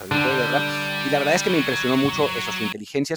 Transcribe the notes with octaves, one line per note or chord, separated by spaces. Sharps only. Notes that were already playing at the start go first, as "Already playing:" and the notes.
D3 G3 D4
F#3